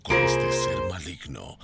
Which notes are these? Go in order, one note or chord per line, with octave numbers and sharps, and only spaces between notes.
C2 A#3 F4 G#4 A#4 C5 D7